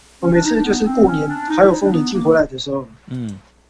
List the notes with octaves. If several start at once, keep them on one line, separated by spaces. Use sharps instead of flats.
C#4
D4
D#4
D4
B3
C4
C#4
D4
D#4
E4
D#4
D4
B3
A#3